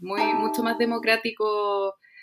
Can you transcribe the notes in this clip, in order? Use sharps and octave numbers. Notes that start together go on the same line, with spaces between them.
D#4 G4 E5 A5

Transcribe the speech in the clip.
Muy, mucho más democrático